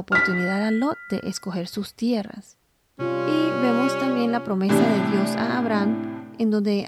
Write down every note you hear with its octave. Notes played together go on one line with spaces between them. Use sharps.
F6 B6
C3 G3 C#4 F4
A2 C3 E3 D4 E4